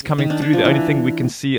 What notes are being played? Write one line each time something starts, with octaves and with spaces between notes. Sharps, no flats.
D#3
D4
D4
F3
E3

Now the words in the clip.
coming through, the only thing we can see